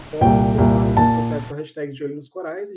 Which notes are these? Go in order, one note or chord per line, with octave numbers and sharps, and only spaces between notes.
C2 A#2 G5
C2 A#2
A#2 A5